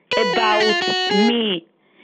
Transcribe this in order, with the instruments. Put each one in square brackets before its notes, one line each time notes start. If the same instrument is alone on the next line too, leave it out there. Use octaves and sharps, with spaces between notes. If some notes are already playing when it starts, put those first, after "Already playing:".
[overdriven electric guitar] B4
F#4
F4
F#4
F4
F#4
G#4